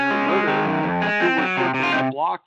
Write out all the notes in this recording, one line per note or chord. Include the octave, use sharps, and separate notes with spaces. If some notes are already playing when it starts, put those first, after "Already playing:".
Already playing: C#4
G#3
G#3
D#3
F#2
F2
G#3
C4
F#3
C3
C3
F4
C3 C4 D#4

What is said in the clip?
her murder who were circling the block